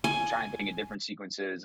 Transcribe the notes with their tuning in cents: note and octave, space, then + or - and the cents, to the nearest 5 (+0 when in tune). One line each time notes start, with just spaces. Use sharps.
G#5 +10